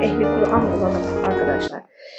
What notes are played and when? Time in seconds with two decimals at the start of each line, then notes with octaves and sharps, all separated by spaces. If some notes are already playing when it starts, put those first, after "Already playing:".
Already playing: D#2 D3 G#3 D#4 F#4 G#4 B4 D5
0.09 A#4
0.23 D5
0.39 D#5
0.54 F#1 F2 F3 D#5
0.70 D#5
0.85 D5
1.01 A#4
1.16 G#4
1.31 F#4
1.47 D#4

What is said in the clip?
Ehli Kur'an olalım arkadaşlar.